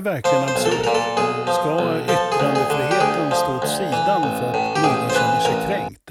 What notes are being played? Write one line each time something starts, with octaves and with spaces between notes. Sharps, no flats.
F3 C5
C5
B1
A4
A#4
A#2 A#4
A4
B1 G#4
F3
B1
F3 A4
G#4
D2
G#4
D3
G4
D2 G#4
F3
D2
E3
A1
A2
G4
A1 G#4
C5
E3 B4
A1 A#4